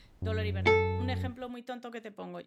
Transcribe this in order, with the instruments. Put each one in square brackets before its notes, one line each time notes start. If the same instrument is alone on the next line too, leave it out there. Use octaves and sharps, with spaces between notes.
[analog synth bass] F#2
[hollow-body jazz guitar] A4